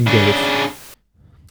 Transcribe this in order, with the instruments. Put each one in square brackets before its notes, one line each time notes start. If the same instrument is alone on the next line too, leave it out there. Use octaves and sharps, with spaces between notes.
[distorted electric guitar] C#3 D4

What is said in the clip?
ein Golf.